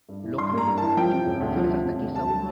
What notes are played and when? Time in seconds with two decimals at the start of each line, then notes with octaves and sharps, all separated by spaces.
0.09 G2
0.24 E3
0.38 G2 C6
0.53 A#3 A#5
0.67 G2
0.78 A5
0.82 E3
0.97 F3 G5
1.12 C3
1.26 E1
1.41 D2
1.56 F3
1.71 C3
1.85 E1
2.00 D2
2.15 D2 A5
2.30 G3